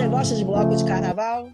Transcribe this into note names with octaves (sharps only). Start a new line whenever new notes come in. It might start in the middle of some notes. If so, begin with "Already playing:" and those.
Already playing: C#3 F3 A3
C#3 F3 A3